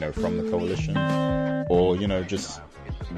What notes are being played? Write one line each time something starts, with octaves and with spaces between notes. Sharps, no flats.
A3 A4
D#3
C4 C5 D5
F3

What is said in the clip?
know, from the Koalition, or you know, just